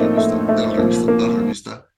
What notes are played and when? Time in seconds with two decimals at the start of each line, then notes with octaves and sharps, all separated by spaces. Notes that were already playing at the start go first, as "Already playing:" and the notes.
Already playing: A2 F3 A3 A#3 C4 D#4
0.17 A3
0.49 A3
0.78 C2 A#2 F3 A#3
1.08 A#3